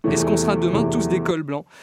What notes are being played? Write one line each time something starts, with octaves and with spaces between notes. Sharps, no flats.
E2 C3 E3 A3
E2 C3 E3